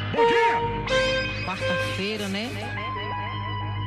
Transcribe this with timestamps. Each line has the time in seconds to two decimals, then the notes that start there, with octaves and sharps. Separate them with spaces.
0.17 A#4
0.90 C5
1.61 C5